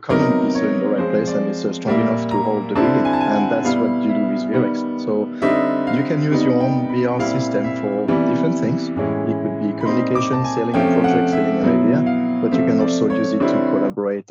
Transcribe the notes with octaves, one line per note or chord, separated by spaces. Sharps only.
C3 D#3 F#3 B3 D#4 A#4
C#5
F3 G#3 C4 C5
D5
A#2 G3 A#3 E5
A#5
D3 G3 C4 E4 A5
G#5
A5
G#5
F#5
B2 G3 B3 E4 F5
E5
D#3 G3 B3
D3 G3 C4 D#4 E5
F5
C3 D#3 G3 B3 D#4
G5
B5
A#2 G3 C4 E4 F5
E5
C3 E3 G3 B3
A2 E3 G#3 C#4 E4
B5
A#2 G3 C4 D#4 C6
D6
A5
G#5
C3 F3 A3 C#4 G5
F#5
E5
B2 F#3 B3 E4
F5
C3 F3 A3 C4 E5
D5
C#5
D3 G3 C4 E4